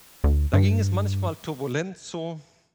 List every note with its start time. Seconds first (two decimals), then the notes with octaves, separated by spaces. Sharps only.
0.24 D2
0.53 G2